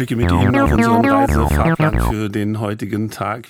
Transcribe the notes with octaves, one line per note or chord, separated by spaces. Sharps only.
F2
G2
C#4
D2
A#3
C#4
D2
D2
E3
D#3
A#1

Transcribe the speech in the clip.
Blicke mit Ihnen auf unseren Reisefahrplan für den heutigen Tag.